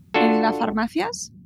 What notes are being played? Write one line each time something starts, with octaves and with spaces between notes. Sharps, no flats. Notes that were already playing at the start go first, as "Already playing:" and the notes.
D4 F4 F#4 A4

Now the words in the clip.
en las farmacias?